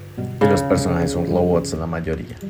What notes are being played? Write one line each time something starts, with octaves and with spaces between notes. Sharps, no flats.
C#3